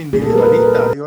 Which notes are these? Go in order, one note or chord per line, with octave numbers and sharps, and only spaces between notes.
A#2 G3 A#3 G#4
A4
A#4
B4
A#4
A4
A#2 B4